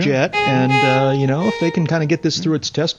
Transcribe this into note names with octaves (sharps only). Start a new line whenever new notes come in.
G#4
G#4
A#4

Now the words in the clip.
jet, and uh, you know, if they can kind of get this through its test